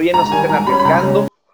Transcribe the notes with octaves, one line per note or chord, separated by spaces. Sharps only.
G#2 A#5
D#3 G3 G#5
G#2 A#5
G3 C#4 B5
B5
C#2 A#5
C#3 G#3 C#4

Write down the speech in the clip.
bien, no se estén arriesgando